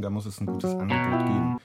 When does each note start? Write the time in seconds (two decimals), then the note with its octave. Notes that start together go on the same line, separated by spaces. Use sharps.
0.48 F#3 A#3 C#4
0.64 F#3
0.90 B2 C#5 A#5 G#6
1.12 E4 F4 G5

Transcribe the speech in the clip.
Da muss es ein gutes Angebot geben.